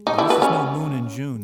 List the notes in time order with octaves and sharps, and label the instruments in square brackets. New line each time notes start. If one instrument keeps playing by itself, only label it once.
[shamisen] D#4
E4
B4
C#4